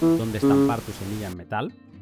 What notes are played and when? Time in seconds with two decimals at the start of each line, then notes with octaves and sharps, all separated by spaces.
0.02 E3
0.42 C#3